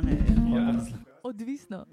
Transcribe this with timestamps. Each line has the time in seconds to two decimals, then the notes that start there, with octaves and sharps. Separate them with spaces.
0.03 C4
0.11 D#4
0.20 F4
0.28 A3
0.36 A#3